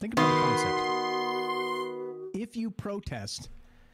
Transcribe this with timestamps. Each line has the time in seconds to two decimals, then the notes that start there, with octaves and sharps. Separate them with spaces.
0.17 D#3 B3 F#4 C6